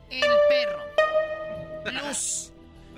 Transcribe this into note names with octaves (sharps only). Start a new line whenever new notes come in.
D5
D#5